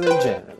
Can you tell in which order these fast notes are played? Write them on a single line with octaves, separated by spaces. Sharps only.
C5 B4 G5